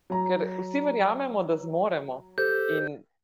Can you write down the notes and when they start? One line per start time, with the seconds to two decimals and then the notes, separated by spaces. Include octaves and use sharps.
0.10 F#3 A#5
2.38 G4 A4 C5 G6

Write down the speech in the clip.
ker vsi verjamemo, da zmoremo. In